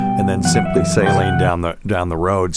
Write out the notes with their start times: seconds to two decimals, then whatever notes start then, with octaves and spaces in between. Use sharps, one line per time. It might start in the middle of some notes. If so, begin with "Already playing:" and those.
Already playing: B2 G3 B3 G5
0.44 F#2 E3 F#5
0.55 F#5
0.65 E5
1.06 C3 E3 A3 G5
1.22 F#5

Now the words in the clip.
and then simply saline down the down the road.